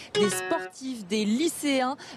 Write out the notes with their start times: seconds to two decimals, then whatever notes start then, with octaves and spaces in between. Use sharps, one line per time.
0.15 G#4
0.23 F#4
0.31 F#3